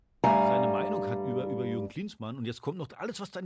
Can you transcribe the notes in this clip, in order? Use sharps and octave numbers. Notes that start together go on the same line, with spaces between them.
G2 G3 A3 F5 G#5 A#5